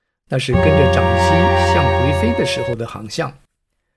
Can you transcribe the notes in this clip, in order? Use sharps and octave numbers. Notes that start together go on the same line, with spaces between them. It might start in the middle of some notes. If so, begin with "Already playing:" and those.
F2 F3 F#3 F4 G4 C#5 A#5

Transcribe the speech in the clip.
那是跟着长机向回飞的时候的航向，